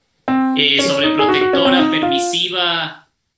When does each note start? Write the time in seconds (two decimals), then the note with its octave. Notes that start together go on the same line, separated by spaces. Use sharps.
0.28 C4
0.79 C#4
1.03 D#4
1.19 G#4
1.29 F#4
1.41 F#4
1.53 C#4
1.65 C4
1.78 D#4
2.03 F4